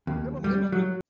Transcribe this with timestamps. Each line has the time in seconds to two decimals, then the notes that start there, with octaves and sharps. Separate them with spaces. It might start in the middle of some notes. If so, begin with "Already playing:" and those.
0.07 D#2
0.44 G3
0.72 F#3